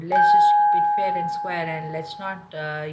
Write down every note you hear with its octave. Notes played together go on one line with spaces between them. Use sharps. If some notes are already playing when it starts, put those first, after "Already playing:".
G#5 G6